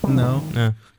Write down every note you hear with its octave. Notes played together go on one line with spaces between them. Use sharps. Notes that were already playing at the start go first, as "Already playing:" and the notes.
G3
D4
E3
G#2
D#3